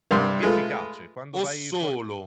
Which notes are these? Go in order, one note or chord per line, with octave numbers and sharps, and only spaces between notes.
G2 C3 G3 C6
G#3 A3 F4 B4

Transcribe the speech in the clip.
efficace. Quando o vai solo.